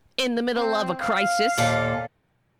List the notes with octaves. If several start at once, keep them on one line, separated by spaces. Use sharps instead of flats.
C4
F5
D#2 A#2 A4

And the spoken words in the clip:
in the middle of a crisis,